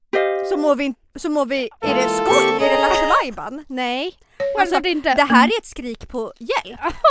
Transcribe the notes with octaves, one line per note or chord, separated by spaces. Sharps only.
G4 C5 D#5 F5
E3 G#3 A#3 F4 A4
D3 A#3 C4 G4 C#6
C#4 G#4 A4 B4 D#5 A#5
C#5
A#3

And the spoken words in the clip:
Så mår vi, så mår vi, är det skoj? Är det Lattjo? Nej. Alltså, inte. Det här är ett skrik på hjälp.